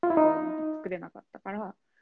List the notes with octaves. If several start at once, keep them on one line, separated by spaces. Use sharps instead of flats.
F4
E4
D#4